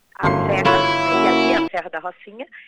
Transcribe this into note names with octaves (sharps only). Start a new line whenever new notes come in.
G1 F#2 A2 C6 C7
E4 F4 B4 C#5
A#3 C#4 F#4